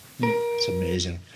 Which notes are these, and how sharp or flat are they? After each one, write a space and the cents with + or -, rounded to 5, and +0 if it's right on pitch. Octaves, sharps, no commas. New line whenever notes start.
A#4 +25